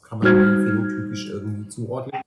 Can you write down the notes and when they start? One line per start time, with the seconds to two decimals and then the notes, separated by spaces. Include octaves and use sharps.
0.22 G3 D#4 F#4 C5 F6 G#6